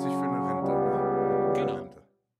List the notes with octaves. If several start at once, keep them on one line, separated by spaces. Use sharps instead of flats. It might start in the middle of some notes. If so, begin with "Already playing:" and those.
Already playing: C#3 F#3 C#4
C#2 C#3 G3 B3